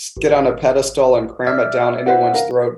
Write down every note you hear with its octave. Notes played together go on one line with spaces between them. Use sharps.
G#1
D5 E5 F6
E4 B4 C5 F#5
A#4 F5